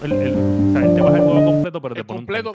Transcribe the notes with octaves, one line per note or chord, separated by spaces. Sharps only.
G2 C5
G2
G2
F3 D5
D5
D3
D5
D3 D#5